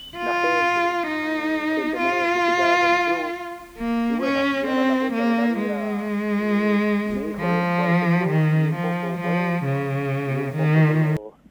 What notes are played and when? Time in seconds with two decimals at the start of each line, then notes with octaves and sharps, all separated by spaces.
0.17 F4
1.08 D#4
1.98 F4
3.78 A#3
4.23 C#4
4.68 C4
5.14 A#3
5.58 G#3
7.40 F3
8.30 D#3
8.75 F3
9.20 F3
9.65 C#3
10.55 D#3